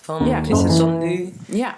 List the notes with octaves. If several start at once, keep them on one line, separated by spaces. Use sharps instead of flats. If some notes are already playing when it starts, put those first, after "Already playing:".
D#2
F#1
E3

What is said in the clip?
Van, Ja, is, het dan nu, Ja.